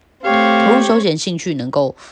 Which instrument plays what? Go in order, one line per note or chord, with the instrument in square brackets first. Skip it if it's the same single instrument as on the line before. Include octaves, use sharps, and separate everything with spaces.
[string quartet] A3 C4 [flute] G4 [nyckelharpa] C#5 C#6 [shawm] F5